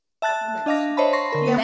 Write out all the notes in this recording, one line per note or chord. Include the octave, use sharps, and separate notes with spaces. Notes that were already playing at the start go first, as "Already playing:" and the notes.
E5 A5 F#6 A6
D4 D#5 F5 D6 A#6
C5 C#5 D#5 E5 A5 B5
C6 C#6 A#6 C7
D3 A#4 B5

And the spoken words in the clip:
Exatamente. E é né?